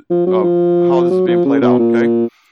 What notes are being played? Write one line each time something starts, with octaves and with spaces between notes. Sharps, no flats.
F3
F#3
F3
F#3
F3
C#3
B2
A#2